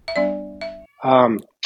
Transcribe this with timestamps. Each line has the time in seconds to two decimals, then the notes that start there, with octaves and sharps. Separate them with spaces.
0.08 E5
0.16 G3 B3 D4 D5
0.61 E5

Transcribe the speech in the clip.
um,